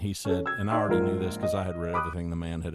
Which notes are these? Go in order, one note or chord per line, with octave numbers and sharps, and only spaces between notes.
C#4 A4
E6 G#6
D#4 D5 E5 C6 E6
A#1 G#2 F4 A#4
D#5
B5 D6 D#6 F#6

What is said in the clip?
He said, and I already knew this because I had read everything the man had